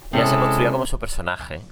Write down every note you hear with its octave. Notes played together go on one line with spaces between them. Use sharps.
C3 G#3 C#4 E4 A4